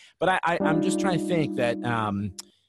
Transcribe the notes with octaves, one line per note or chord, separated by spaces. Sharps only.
G3 D4 D#4 F4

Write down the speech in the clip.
but I, I i'm just trying to think that um